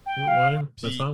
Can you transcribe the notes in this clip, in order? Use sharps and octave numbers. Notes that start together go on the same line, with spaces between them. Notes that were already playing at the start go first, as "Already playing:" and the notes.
G5
F5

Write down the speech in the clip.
Oui, puis,